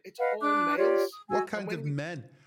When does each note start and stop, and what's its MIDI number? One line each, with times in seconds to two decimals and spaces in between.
0.18 0.33 71
0.18 0.33 75
0.18 0.33 77
0.18 0.33 78
0.41 0.75 62
0.41 0.75 86
0.41 0.75 90
0.77 1.04 65
0.77 1.04 67
0.77 1.04 73
0.77 1.04 74
1.13 1.23 87
1.29 1.39 66
1.29 1.39 80
1.29 1.39 88